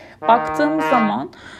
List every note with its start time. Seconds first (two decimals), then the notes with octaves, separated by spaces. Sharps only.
0.23 D#3
0.78 D#3